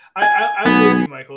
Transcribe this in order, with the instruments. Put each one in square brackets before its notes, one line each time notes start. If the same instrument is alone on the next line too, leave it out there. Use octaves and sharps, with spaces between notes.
[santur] G#5
[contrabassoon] B1 [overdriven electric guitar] B3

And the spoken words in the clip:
I, I I'm with you, Michael.